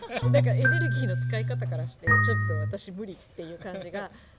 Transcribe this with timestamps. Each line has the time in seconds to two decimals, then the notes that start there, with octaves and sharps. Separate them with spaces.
0.22 B2
0.65 G6
2.07 G#2 D#6 A#6